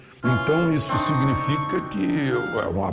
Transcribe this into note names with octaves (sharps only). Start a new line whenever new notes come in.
E3 C#4 F4 C#5
C4 D4 D#4 C#6
F5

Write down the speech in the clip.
Então isso significa que uma